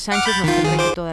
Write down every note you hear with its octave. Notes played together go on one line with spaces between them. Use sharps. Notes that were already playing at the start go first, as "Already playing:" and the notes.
F#5 D6 F6
B5 G6 A6
D#3 F4
G#4
C5 D6